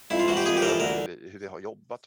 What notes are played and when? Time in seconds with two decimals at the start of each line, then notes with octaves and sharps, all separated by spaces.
0.10 F2 E4
0.20 F4
0.28 E3 F#4
0.37 G4
0.46 F2 G#4
0.57 G4
0.62 E3 A#4
0.68 A4
0.80 D2 A#4